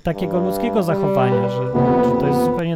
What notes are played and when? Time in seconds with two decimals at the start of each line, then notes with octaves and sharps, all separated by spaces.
0.12 G2
0.89 G3
1.32 B4
1.74 A#1 F2 C3 B3
2.22 B3